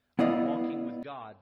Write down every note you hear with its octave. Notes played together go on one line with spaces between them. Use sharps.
B3 E4 D5 D#5 F5